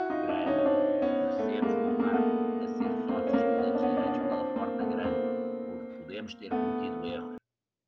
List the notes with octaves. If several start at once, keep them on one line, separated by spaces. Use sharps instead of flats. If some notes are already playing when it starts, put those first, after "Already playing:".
Already playing: E4 F#4
D#4 F4
D4 E4
C#4 D#4
C#4
C4 D4
B3 C#4
A3 B3
G#3 A#3
B3
A#3
A3 B3
A#3
A3 B3
A#3 C4
C#4
A#3 C4
B3 C#4
D4
B3 C#4
D4
B3 C#4
C#4
C4 D4
A#3 C4
A3 B3
A#3 C4
A3 B3